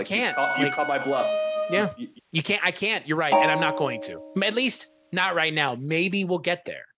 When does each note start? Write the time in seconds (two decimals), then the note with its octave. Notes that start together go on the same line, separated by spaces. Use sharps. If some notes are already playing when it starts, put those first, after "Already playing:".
0.22 F#5
1.14 D#5
3.31 D#4 C#5 G5 A#5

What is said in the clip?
I can't. You call, Like, you call my bluff. Yeah. You- you- You can't. I can't. You're right, and I'm not going to. At least not right now. Maybe we'll get there.